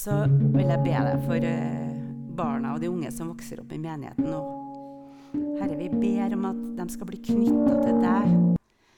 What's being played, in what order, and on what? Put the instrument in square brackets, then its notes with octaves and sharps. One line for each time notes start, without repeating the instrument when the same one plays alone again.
[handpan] D3
C#3
A3
C#4
C#4
C#4
C#4
A#3
A#3
C#4
D4
C#4
A#3
A#3
D4
C#4
A#3
A3
F3